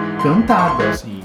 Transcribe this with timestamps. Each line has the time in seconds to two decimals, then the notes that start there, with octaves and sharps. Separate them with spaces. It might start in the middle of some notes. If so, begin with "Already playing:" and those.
Already playing: G#2 E3 G#3 C6
0.19 C6
0.50 C6
0.59 C#6
0.68 C6
0.80 E3 G#3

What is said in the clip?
cantada. Sim.